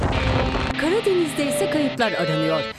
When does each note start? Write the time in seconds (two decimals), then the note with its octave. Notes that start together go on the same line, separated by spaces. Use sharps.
0.13 C3 C4
0.74 D#2 C3
1.36 D3 D5
2.00 A3 C5 C#5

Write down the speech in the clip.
Karadeniz'de ise kayıplar aranıyor.